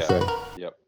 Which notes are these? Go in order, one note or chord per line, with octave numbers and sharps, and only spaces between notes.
F#4
B4
A#4